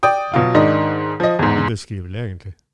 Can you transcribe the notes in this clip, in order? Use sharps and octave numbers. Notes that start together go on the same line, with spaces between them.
D5 G5 D#6
B2 F#3 F4
G#2 D#3 D4 D#5
F3 D#5
E2 G#2